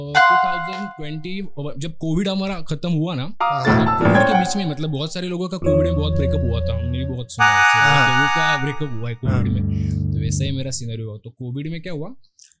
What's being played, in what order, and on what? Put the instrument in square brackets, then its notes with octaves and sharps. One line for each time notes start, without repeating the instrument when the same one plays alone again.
[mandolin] F5 F#5 C6 F#6
[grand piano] F5 A#5 D6 D#6
E1 D2 A2 A3 A6
A5 E6
A1 A#2
C5 C#5 G5 G#6
F#5 G5
[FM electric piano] E2 F3 C#5
[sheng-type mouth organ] F#5 G#5 A#5 D6 D#6 F#6
[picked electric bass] D2 G2 D3